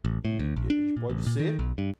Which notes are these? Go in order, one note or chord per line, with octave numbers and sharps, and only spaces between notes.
A1
A2
D2
A#1
D4
A#2
A1
A#2
D#3
B1
G2